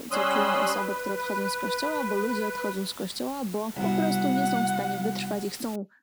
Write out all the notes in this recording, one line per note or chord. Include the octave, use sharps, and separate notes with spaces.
G3 C#4 C6 D#6 E6 F#6
B4
C2 B2 F#5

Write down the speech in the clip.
i co czują osoby, które odchodzą z kościoła, bo ludzie odchodzą z kościoła, bo po prostu nie są w stanie wytrwać i chcą